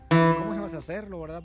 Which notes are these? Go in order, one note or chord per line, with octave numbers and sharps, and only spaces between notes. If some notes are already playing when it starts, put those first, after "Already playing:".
E3